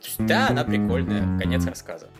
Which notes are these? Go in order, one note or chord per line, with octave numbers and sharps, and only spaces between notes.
A2
B2
G#2
F2
G#2
F#2
F2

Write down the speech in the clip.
да, она прикольная. Конец рассказа.